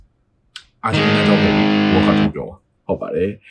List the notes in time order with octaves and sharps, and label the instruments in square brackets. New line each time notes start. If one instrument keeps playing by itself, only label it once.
[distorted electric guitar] D#3 G#3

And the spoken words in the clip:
အာဂျင်တီးနာကြောင့်မဟုတ်ဘူး World Cup ကြောင့်ပြောပါ ဟုတ်ပါတယ်